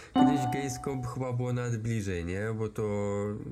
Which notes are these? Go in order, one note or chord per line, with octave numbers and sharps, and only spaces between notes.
C4 D4 F#5